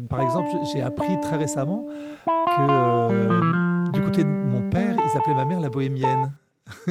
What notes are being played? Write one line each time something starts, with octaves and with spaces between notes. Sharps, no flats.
E4
D4
D4
E4
F4
F4
G3
F3
E3
F3
G3
A#3
A4
A4
A4